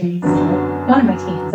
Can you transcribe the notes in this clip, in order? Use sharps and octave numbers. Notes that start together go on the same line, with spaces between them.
F#2 D3 F#3 B3 D4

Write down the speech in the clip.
teens as well? Not in my teens.